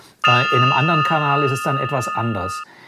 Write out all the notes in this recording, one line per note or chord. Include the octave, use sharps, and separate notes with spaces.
D#6 F6 A6 E7 F7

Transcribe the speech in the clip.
äh, in einem anderen Kanal ist es dann etwas anders.